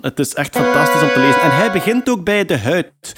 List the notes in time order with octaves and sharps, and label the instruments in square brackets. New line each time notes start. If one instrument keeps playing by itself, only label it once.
[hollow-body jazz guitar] B3 [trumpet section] B4 [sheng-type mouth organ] C#5 F5 F#5